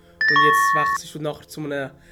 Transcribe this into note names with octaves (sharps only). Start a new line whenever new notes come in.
A6
A#6
C#6